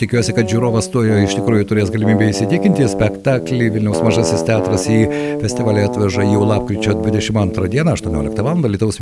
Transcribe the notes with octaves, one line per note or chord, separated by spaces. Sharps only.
F#3
G2
A2
G2
G2
E2
E2
F#2
D3
B2
B2
A2
A2
A2